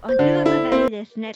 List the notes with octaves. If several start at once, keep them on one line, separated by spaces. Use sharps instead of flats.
C5
D3 D5
E4 A4
C4 C5